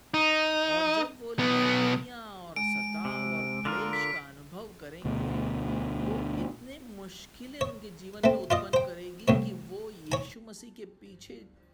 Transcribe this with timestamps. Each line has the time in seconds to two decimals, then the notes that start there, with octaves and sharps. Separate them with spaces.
0.14 D#4
1.39 B1 B3
2.56 G#3 D7
3.05 C3
3.65 D3 F4 A#4
3.93 B6
5.04 D2 B2
7.61 C#5
8.24 A3 C4
8.50 F4 D5 D#5
8.73 C5 G5
9.28 C2 A2 C#5
10.12 C#5 G#5